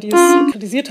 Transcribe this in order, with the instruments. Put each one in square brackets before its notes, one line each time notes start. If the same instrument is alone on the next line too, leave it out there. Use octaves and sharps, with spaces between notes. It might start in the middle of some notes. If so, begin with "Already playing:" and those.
[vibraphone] C#4 [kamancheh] F4
[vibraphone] D4
C#4